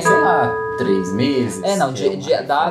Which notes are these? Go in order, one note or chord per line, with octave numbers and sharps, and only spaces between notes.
A4 B5 D#6 G#6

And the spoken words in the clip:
sei lá, três meses. É, não, de, de, da,